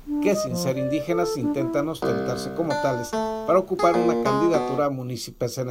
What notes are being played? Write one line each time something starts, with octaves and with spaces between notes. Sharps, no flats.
D4
D#5
F3
D5
A4
D4
E4
C2
D4
A3
G#4
A#2
G#3
B2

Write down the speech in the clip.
que sin ser indígenas intentan ostentarse como tales para ocupar una candidatura a municipios en